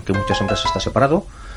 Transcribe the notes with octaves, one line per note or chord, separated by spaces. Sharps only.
C5
G#5
E5
B5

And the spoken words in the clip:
que muchas empresas está separado.